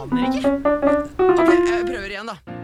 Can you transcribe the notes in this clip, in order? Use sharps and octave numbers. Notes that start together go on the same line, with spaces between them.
B3
C4
C#4
D4
C#4
D4
F#4
F4
E4
F4